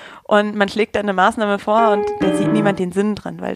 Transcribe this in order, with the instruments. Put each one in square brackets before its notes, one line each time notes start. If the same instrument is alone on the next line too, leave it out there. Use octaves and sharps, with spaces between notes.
[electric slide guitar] G#4 [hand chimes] G#5
[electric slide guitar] F3 G4 [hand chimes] D4 D#4 D5
[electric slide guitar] D#3 F#3 E4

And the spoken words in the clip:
Und man schlägt dann eine Maßnahme vor und da sieht niemand den Sinn drin, weil